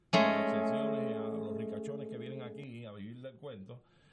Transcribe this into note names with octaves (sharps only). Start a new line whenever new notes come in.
G#3 A3 C#4